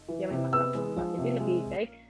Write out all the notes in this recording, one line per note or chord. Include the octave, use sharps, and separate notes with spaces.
E3
C3
B3 E6
G#3
F3
C3
G#3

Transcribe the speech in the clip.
Dia memang sangat lembab. Jadi lebih baik